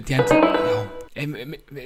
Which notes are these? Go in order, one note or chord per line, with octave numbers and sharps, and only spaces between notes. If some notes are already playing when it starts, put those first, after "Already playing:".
B4
D#4
E4
B4